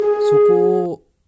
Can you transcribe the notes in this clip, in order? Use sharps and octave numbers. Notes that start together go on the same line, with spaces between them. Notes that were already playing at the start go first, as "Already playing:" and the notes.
Already playing: G#4